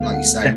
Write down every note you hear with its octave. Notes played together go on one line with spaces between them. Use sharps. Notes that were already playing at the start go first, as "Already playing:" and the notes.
Already playing: D2 D3 G#3 B3 F5
F#5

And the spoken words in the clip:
Like you say, Yeah.